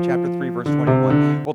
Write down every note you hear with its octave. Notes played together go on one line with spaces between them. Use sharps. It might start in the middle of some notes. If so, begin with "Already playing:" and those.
Already playing: F3
D3
C3
D3